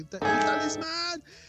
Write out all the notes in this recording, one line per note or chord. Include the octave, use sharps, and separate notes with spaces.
G#2 D4 D#4 G#4 A4 E5 G5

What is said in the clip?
gritar, ¡El talismán!